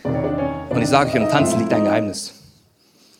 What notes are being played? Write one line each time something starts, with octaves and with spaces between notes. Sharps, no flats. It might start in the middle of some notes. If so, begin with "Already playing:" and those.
E2 C3 D#3 D5
C#5
D4 D5
C#4 C#5
E2 C3 D#3 D4 D5
D#5
E5
D#4 D#5
G#2 F3 A3 C4 E5
E4 E5
D#4 D#5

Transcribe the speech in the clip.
Und ich sage euch, im Tanzen liegt ein Geheimnis.